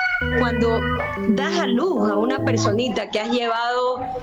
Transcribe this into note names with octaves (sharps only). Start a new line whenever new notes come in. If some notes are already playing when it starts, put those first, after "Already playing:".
D#2 B3 B5 F#6
D5 A5 C#6
G3
D#4 G#4 C5
A2 E4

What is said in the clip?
cuando das a luz a una personita que has llevado